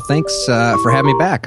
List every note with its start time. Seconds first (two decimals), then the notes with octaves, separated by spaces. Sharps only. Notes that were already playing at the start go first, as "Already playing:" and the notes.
Already playing: D6
0.09 G4
0.25 D5
0.42 B4
0.56 G4
0.72 E4 C#6
0.89 A#4 C6
1.04 G4 A#5